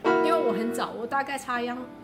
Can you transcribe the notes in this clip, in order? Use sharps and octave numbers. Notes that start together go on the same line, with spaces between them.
A#3 E4 F#4 B5 F6